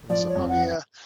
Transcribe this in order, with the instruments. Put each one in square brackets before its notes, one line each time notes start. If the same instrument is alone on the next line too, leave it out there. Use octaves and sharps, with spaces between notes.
[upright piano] F3 [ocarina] D5
[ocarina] C#5
[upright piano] F2
[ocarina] F#5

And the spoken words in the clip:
Mm. Så, må vi,